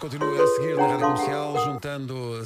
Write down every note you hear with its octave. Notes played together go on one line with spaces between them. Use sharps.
F4 G#4 C#5 C6
F4 G#4 A4 B4 C#5 C6
D4 G#4 C#5 F#5 G5 A#5
A4 C#5 F5 A5 C6 D6
G4 F#5
A#4 F#5 D#6